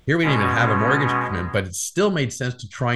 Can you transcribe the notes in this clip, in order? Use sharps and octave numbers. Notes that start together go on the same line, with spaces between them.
B2 G#3 C#4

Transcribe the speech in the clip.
Here we didn't even have a mortgage commitment, but it still made sense to try